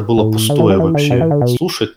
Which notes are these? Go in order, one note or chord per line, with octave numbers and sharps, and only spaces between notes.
A2
D3
E3
G3
E3
D3
B2
E3
D3
B2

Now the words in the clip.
было пустое вообще. Слушать